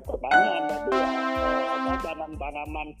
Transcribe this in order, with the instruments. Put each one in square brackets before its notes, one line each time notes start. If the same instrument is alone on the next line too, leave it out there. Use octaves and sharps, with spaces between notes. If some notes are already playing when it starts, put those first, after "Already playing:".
[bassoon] D4 [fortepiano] F#5 F#6
[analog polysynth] C4 [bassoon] E4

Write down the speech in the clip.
pertanian tapi ya uh, apa tanam-tanaman